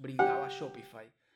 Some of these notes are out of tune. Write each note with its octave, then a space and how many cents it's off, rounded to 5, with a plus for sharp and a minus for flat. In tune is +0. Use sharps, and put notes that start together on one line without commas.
G4 +0 F#5 -20